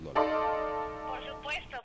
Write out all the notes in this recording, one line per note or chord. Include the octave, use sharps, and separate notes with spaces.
D#4 A4 D5 D#5 F5 C6